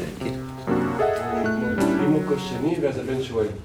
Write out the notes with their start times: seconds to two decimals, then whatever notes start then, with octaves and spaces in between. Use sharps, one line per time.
0.21 C3
0.67 F#2 C3 A#3 D4 F#4
0.99 G#4 A4 D#5 E5 F#5
1.44 A3 F#6
1.78 G3 C#4 D4 E4
1.99 F#3